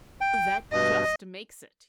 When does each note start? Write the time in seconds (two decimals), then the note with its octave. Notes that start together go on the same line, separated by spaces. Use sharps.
0.21 G5
0.73 G2 B2 D#5